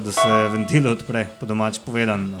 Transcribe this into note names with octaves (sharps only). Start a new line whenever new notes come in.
E5 F#5 C#6